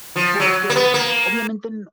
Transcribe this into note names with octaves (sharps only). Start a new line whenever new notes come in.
F3
F#3
A#3
B3
A#3